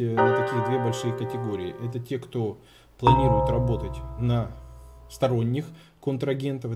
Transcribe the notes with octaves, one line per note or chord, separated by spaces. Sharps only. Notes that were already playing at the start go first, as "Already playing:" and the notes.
G4 C5 D5 A#5 D#6 F#6
B1 C#3 E4 G#4 C5 A#5